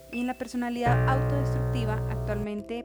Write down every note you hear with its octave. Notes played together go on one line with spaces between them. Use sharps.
E7
B1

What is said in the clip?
Y en la personalidad autodestructiva actualmente